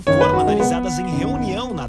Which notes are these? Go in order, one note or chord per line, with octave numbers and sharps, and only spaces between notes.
F#1 F#2 D#3 C#5
B4
F#4
G#3
B3
F#1 F#2 D#3